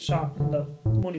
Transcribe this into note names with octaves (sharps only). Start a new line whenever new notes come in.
D3
D3
A2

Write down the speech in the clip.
shot, and the only